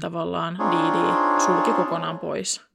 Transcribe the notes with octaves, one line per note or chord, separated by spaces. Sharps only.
C4 D4 D#4 F4 G#4 C#5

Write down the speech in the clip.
tavallaan Didi sulki kokonaan pois.